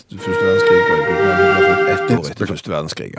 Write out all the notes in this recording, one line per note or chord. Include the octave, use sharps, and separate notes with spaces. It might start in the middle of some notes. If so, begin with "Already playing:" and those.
A#4
G4 F5